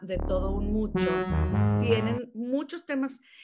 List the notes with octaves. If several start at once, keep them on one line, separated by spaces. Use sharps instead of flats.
D1
F#3
D#2
G#2
A2